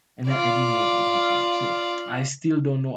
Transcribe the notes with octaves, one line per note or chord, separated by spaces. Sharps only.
F4 D5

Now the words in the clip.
and I, I didn't know what was happening. So I still don't know.